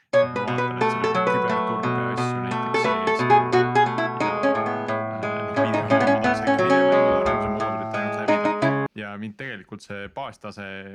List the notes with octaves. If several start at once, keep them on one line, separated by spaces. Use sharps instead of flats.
B2 C#5
B4
B2
B4
A3 A4
A4
F#3
B4
A3
B2
B2
A3
A4
A3 B4
A4
B2
G#4
B2 F#4
G#4
A3
E4
G#3 D#4
C#4
A2
B3
A2
G#3
A2 C#4
D#4
A2 C#4
B3
C#4
A3 B3
C#4
F#3
C#4
G#3
A2
A2
G#3
G#3 D#4
D#4
C#3 E4